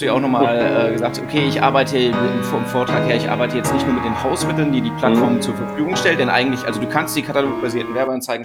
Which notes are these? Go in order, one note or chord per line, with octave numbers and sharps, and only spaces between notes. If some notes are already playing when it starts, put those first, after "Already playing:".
Already playing: C#3 E3 A#3
C#3 G#3 C#4 E4
G#2 D#3 G#3
B2 G3 B3
D#3 G#3 B3 E4
E2 B2 A#3 C#4
D#3 A#3 D#4
G#2 G3 C#4 G#4
B2 G3 B3 G4
B2 G#3 D#4
A#2 A#3 E4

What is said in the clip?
du ja auch nochmal äh, gesagt, okay, ich arbeite im, vom Vortrag her, ich arbeite jetzt nicht nur mit den Hausmitteln, die die Plattform mhm. zur Verfügung stellt, denn eigentlich, also du kannst die katalogbasierten Werbeanzeigen